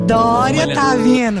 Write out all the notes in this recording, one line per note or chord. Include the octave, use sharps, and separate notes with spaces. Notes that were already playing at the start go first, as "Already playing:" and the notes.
Already playing: A2 D4 B4 C#5
B1
G#3 C#5
D4 B4
D3 A4
B4
A4